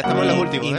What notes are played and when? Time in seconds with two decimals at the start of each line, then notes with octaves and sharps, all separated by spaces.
0.04 C#3 F#3 A#3 F#5
0.15 D#5
0.27 D#5
0.39 A#4